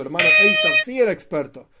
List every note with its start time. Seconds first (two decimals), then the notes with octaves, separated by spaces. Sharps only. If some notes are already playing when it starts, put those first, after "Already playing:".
0.20 D#5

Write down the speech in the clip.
hermano Esav sí era experto.